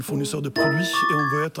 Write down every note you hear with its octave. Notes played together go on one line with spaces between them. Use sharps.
G#3
E4 A#4 D#5 A6
C#6 D6 A6
G#6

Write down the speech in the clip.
fournisseur de produits et on veut être